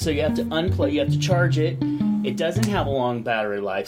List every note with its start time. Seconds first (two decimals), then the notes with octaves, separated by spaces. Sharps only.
0.01 F1
0.29 A#3
0.68 F#2
0.82 D4
1.08 D3
1.31 C3
1.81 D4
2.00 G#3
2.56 A#2
2.74 G#1